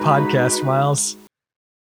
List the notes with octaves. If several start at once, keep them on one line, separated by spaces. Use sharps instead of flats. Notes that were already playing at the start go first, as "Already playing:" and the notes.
Already playing: G#3 D#4 F#4 B4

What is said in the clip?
podcast, Miles?